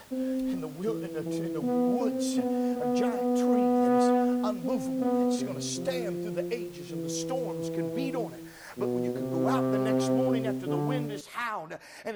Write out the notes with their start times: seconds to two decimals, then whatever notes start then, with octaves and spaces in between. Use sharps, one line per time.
0.11 C4
0.87 E3
1.25 E3
1.62 B3
2.00 C4
2.37 B3
2.75 B3
3.13 B3
4.64 C4
5.01 B3
5.39 C3
5.77 F3
6.89 E3
8.78 B2
9.15 C3
10.66 D3